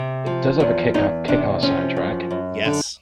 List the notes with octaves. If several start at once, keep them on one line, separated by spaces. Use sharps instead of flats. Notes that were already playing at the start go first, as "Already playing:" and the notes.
Already playing: C3
F3
E2
E2 D#4
C3 D4
F3 C#4
F#2
F#2
D3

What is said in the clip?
it does have a kick kick ass soundtrack, Yes.